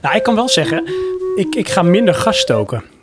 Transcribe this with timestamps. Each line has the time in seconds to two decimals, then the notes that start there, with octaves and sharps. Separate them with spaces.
0.09 C5
0.43 C5
0.63 E4
0.87 F#4
1.19 F#4
1.42 D#4
1.68 C5
1.83 C5
2.20 C5
2.48 D5